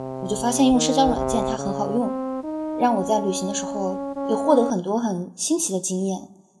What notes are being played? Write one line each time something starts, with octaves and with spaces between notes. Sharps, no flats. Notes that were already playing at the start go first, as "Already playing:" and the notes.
Already playing: C3
D#3
C3
C#3
C4
D#4
C#4
C#4